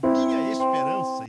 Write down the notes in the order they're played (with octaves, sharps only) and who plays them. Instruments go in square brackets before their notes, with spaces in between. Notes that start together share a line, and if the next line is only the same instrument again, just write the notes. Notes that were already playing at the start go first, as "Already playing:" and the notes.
[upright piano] C4 E4 [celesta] C5 G5 C6
[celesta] C5 G5 C6